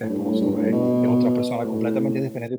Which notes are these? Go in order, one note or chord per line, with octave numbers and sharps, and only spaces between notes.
A2
G2
A2
G2
A2
B2
A2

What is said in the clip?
esposo, right? es otra persona completamente diferente